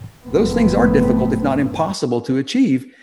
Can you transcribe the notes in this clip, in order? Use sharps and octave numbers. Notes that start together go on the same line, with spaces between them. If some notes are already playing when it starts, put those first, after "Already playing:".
F#1 F2 A2 A3 B3 C4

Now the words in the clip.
those things are difficult, if not impossible, to achieve